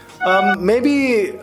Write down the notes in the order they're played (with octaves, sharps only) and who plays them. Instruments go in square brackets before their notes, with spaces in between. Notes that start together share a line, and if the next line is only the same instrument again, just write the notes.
[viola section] F#5